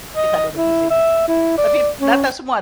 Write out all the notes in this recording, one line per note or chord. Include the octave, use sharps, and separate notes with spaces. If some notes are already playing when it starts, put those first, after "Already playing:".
D#5
E4
E5
E4
D5
C#4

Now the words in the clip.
kita duduk di sini. Tapi data semua